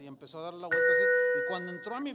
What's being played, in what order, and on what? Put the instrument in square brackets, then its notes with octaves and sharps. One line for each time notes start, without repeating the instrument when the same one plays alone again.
[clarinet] B4 [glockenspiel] F#6 A#6